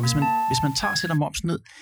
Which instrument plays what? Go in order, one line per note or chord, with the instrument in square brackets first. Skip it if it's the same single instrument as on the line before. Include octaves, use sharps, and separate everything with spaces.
[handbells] A#3
A5
G#6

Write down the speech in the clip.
Hvis man, hvis man tager og sætter momsen ned